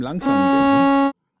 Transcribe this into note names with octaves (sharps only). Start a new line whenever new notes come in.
C#4